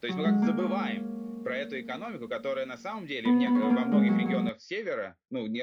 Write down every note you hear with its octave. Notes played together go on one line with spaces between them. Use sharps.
F#3
G#3
A#3
C#4
B3
B3
C#4
B3
A#3
G#3
F#3
F#3